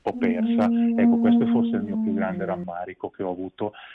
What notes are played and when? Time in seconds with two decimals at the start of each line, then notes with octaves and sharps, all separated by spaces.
0.13 B3
0.22 A#3
0.32 A3
0.42 A#3
1.78 G#3
1.84 A3
2.21 F3